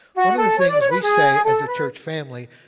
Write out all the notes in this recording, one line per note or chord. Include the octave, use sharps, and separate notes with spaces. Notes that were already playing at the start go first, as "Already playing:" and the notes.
F#4
A4
C#5
D5
C#5
B4
G#4
A4
B4